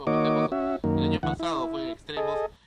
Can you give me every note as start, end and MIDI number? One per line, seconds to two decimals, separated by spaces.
0.07 0.46 51
0.07 0.46 58
0.07 0.46 66
0.07 0.46 73
0.07 0.46 75
0.07 0.46 86
0.52 0.76 61
0.52 0.76 66
0.52 0.76 76
0.84 1.16 42
0.84 1.16 51
0.84 1.16 58
1.23 1.34 38
1.23 1.34 52
1.23 1.34 78
1.40 1.93 64
2.17 2.46 68
2.17 2.46 69
2.17 2.46 75